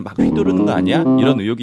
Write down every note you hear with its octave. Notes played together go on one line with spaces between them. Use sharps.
D#1
D#2
F#2
G#2
F#2
E3
C3
C3